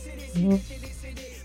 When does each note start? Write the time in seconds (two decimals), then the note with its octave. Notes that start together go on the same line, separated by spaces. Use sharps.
0.33 F3
0.43 G3